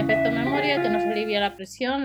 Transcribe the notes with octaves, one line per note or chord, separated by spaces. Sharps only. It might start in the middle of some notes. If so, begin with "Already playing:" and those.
Already playing: E2 C#3 E3
E5
G4
G#4
F4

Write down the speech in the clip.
efecto memoria, que nos alivia la presión,